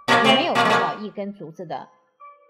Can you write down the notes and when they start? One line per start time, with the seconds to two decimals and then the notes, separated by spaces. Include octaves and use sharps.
0.08 A#2 A#3
0.24 C3 C4
0.55 A#2 A#3
0.65 G#3
0.70 A#2 A#3